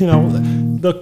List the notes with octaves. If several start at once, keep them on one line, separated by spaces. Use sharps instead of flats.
A#2 D#3 A#3